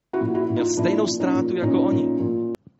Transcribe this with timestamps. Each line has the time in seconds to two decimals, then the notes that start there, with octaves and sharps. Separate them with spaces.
0.13 E4 F#4
0.21 A#2
0.34 E4 F#4
0.50 A#2
0.56 D#4 F4
0.77 A#2 D4 E4
1.06 A#2
1.20 C#4 D#4
1.34 A#2
1.62 A#2 C#4 D#4
1.91 A#2
2.20 A#2